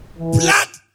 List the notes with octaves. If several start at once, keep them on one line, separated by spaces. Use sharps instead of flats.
E3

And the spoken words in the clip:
blood